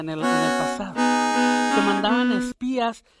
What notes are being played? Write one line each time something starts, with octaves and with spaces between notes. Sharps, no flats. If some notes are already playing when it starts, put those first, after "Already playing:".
B3 C#4 F#4
B3 D#4 G#4
B3
C#4
B3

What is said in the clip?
en el, en el pasado. Se mandaban espías